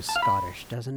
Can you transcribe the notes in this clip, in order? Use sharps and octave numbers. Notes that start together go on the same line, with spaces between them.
A5
F5
B5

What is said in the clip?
Scottish, doesn't